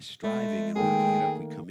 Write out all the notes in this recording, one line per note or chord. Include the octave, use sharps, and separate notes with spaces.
G#3 A3 B5
D#3 A3 A#3 G#4 G5